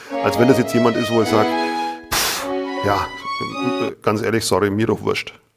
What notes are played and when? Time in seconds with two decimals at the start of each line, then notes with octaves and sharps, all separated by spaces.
0.10 A#3 C#4 G#4 C#5
0.39 D#5
0.67 E5
0.96 D#5
1.25 B3 E4 G#4 F#5
1.54 G#5
2.39 C#4 F#4
2.68 B5
3.26 C#6
3.54 C#4 F#4 D#6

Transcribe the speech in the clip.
als wenn das jetzt jemand ist, wo ich sage, ja, äh, ganz ehrlich, sorry, mir doch wurscht.